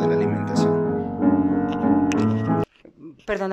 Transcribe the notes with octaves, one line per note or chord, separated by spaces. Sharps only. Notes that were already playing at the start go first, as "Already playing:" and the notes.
Already playing: G#2 E3 G#3 B3
G#2
E3 G#3 B3
F#1
F#2 D3
F#1
F#2 D3
A2
E3 G#3